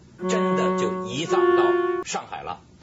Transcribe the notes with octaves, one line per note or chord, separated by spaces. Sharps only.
F#3
F4 F#4